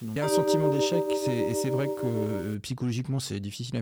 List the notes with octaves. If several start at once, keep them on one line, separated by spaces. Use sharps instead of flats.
D#4 G4 D5 A#5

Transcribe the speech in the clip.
Il y a un sentiment d'échec, et c'est vrai que euh, psychologiquement, c'est difficile à